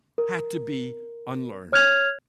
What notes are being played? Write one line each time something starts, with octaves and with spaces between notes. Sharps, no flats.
A#4
C#5 F6 F#6 G#6 F7